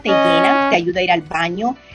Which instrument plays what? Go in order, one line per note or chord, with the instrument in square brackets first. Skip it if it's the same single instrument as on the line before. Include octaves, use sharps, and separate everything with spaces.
[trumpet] C#4 [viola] D#5